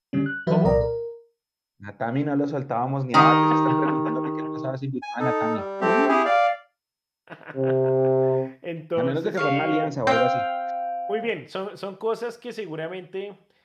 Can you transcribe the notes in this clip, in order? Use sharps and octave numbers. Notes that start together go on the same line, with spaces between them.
D3 G3 C#4
F#6
E3 F#3 F#4 B4 E5
C2 A#2 A#4 D5 A#5
A#4
D#3 D#4 G4
G#5
D#4 A4
G3
A3 C4 G4
E4 G4 G#4
D5 F5
C3
C#5 F5
C4 F5 G5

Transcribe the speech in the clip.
¿Cómo? A Tami no lo soltábamos ni a Bates. Están preguntando qué pasaba si invitaban a Tami. No. Entonces, a menos de que fuera una eh, alianza o algo así. Muy bien, son, son cosas que seguramente